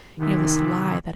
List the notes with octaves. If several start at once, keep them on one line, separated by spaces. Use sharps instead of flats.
C3 D#3 E3 B3 E4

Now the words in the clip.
you know this lie that